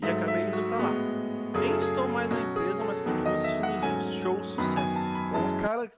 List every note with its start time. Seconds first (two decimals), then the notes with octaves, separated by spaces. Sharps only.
0.02 G#2 F#3 A3 E5
0.28 E5
0.53 F#4
0.79 A2 G#3 B3
1.54 F#2 C#3 F#3 A3 C#4 G#4
1.68 A4
1.81 G#4
2.31 B2 F#3 C#4 F#4
2.56 G#4
2.81 A4
3.06 E2 D#3 F#3 B3 A4
3.26 D#5
3.44 E5
3.63 F#5
3.83 G#2 F#3 A3 C#4 G#5
4.58 F#2 D#3 F#3 B3 B5
4.77 G#5
4.96 A5
5.15 B5
5.34 F#2 E3 G#3 C#4 A5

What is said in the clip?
E acabei indo pra lá. Nem estou mais na empresa, mas continuo assistindo os vídeos. Show sucesso. Porra, cara.